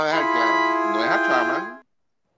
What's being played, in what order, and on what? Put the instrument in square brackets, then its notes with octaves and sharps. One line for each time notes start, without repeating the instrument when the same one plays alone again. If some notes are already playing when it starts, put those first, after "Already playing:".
[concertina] E4 F4 G#4 [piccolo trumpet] B5
[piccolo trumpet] G5